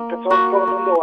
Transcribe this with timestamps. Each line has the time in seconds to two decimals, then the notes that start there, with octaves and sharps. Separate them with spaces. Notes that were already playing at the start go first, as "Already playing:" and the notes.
Already playing: A#3
0.30 A#3 F#4
0.67 A#3